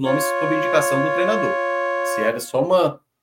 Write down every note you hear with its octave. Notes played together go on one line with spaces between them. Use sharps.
F4 C#5